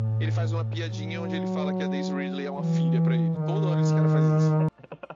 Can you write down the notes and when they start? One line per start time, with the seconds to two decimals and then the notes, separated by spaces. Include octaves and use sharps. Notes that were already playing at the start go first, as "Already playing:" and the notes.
Already playing: A2
0.92 F#3
2.58 E3
3.40 D#3